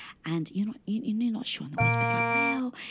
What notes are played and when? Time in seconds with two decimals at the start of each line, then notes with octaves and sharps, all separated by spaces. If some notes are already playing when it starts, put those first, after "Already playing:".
1.78 A#2 A#3 F5 D7